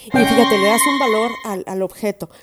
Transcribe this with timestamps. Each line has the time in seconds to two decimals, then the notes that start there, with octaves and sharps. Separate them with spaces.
0.14 C#4 G5 C6 C#6 A#6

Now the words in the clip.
Y fíjate, le das un valor al, objeto.